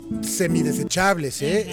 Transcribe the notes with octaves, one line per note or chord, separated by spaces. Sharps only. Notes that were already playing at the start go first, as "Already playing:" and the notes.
Already playing: C#4 E4
A3
F#3 A3 B3 E4 A4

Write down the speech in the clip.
semidesechables, ¿eh?